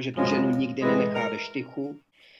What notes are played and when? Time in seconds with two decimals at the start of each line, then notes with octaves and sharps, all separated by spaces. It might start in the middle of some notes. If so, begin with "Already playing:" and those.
0.16 F#2 C#3 F3 G#3
0.82 A2 E3 G#3 B4
1.14 A#4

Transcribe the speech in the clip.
že tu ženu nikdy nenechá ve štychu,